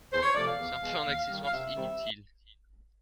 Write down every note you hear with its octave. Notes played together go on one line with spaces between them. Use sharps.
E2 C5
C#5
C3 F3 A3 D5
F5
E2
B2 G#3
D#2
D#3 G3
F5
C3 E5
D#3 G3 C4